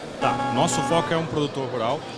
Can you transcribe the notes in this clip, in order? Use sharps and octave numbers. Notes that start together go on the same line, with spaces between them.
B2 C#4
C#4
B2 C#4
C#4
D3 D4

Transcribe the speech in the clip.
Tá. Nosso foco é um produtor rural,